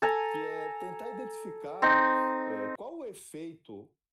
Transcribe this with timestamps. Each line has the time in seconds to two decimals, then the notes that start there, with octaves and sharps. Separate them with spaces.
0.02 A4 G#5 A#5
1.82 C4 D#4